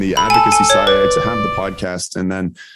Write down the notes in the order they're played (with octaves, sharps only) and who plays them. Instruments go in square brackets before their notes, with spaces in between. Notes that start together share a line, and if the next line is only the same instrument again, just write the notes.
[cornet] A4 [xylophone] B5
[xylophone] G#5
A5
G#5
C#5
[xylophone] B4 [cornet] D5